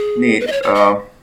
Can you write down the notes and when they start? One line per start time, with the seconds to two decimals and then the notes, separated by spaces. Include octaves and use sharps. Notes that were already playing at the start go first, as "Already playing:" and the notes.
Already playing: G#4
0.40 B4
0.47 D#5
0.52 C#5
0.63 C#5
0.75 D#5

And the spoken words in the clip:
Niin, äh,